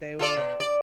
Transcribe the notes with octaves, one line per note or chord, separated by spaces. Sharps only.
F4 A4 D5
B2
D5